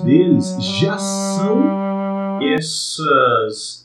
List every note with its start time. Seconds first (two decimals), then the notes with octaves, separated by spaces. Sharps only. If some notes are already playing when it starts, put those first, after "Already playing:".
Already playing: F#3
0.69 G3
2.42 C4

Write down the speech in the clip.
deles já são essas